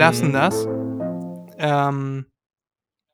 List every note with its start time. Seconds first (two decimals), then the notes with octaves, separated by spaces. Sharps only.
0.02 A3 G#4
0.19 C4
0.35 A2
0.51 A2 A4
0.67 C4
0.83 C4
1.00 F3 D#5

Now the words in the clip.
lassen das. Ähm,